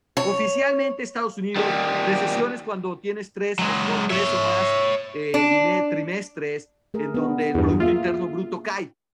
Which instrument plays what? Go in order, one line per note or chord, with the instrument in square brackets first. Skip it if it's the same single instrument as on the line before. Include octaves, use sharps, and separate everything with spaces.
[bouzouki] C#5
[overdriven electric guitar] D#3 G3
F#3 G#3
C#5 E5
[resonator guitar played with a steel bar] D4
[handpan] A3 G#4 A#4
B3 D4
[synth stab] E2 G2 [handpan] G#4
[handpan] A#3 E5 [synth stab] F4